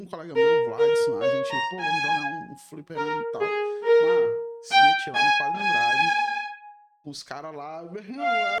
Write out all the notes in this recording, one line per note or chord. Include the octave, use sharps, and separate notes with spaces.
A#4
A#4
C#5
A#5
G#5
A#4
G#4
A#4
G5
G#5
G#5
F5